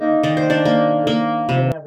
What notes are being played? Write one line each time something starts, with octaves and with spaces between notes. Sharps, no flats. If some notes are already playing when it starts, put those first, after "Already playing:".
Already playing: A#3 D#4
D#3 D5
C5
D4 D5
A#3
A#3
C3